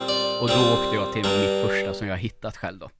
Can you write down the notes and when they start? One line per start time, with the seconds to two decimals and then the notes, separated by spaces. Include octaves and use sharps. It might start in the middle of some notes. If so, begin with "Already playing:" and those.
Already playing: A#2 G3 C4
0.08 D5
0.48 A#2 G3 C4
1.24 G2 G3 A#3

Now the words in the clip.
Och då åkte jag till mitt första som jag hittat själv då.